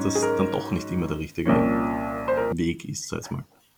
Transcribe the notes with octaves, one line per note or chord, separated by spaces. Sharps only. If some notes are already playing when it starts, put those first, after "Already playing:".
Already playing: G#2 F#3 C#4
G#4
A#4
C2 A#2 F3 A#3 C#4
C5
A#4